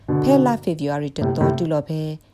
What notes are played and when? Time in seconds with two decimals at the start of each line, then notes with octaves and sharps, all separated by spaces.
0.08 B2 D3
1.21 A2 C3
1.40 A2 C3